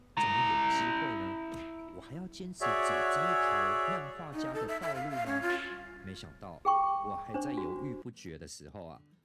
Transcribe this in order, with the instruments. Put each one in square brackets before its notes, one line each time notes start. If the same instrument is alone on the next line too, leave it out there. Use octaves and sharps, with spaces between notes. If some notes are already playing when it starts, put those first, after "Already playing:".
[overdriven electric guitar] E4 A#5
[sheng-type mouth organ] F#4 G#4 C#5 D5 E5
[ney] D#4
A4
E5
E5
F5
F5
C#4
F4
[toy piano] G#4 G5 C#6
D4 C5
F#4